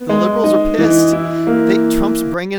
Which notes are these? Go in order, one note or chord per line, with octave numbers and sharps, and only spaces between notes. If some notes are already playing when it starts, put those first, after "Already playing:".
Already playing: B3
G#3
D#4
E3
E4
A#3